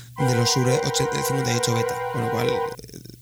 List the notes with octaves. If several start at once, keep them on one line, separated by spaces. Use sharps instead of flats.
A#4 B4 F#5 G5 B5 C6